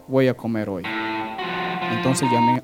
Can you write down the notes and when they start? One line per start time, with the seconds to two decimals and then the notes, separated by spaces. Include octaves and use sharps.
0.85 A2
1.39 F3 F#4
1.82 F3
2.23 D#4 A#5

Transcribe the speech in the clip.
voy a comer hoy. Entonces llamé